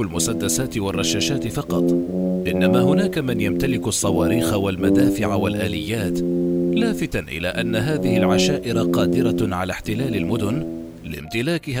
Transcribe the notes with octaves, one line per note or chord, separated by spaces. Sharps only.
E2
E2
F2
F#2
F#2
F2
E2
G2
G#2
F2
F2
F#2
F2
E2